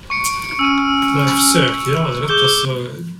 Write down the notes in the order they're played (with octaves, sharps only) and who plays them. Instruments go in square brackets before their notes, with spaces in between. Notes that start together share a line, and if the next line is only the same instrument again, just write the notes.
[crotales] C#6 C#7 D7
[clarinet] C#4 [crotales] E6 D#7
[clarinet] G#4 [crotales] D6 G6 G7